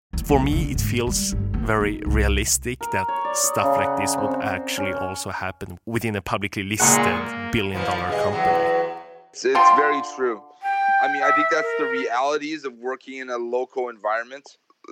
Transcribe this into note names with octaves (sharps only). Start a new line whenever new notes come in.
E2
B1
D3
G#2
G3
G1
B3
D#4
C2
A#4
C#5
D5
D#5
C#3
F#5
C4
C#4
A#2 G#3 F#5 A#5 C#6
A#3
A#2 E3 F3
G2 G#4 D#5
E2 F#3
D3 F4 G5 C6
G5
E5
A#4